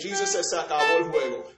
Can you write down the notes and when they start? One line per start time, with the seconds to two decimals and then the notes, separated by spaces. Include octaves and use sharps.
0.12 G4 G5
0.79 A4 A5
1.13 C5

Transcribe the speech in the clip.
Jesus said, Se acabó el juego.